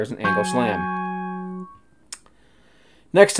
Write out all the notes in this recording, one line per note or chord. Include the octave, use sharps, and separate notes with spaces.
F#3 G#5 C#6 G6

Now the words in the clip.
was an Angle slam. Next